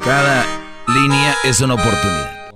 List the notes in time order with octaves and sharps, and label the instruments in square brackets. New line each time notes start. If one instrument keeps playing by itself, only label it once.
[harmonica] D#3 G3 D#4
A5 D#6 E6
A#4 B4 G#5
G#3 D#5 G5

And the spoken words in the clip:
Cada línea es una oportunidad.